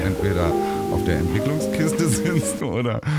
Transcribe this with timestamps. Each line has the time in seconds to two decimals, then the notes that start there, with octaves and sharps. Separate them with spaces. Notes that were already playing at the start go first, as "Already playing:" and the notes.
Already playing: C#4 A#4
0.08 D#3
0.19 G#4
0.29 A#3
0.41 F4
0.51 G#3 G4
0.74 G#1
0.84 F4
0.95 G#1
1.16 C4 G4
1.38 C4 D#5
1.60 G#3 C5
1.82 G3 A#4
2.04 G#2
2.15 A#4
2.25 A#3
2.42 C#5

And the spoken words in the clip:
entweder auf der Entwicklungskiste sitzt oder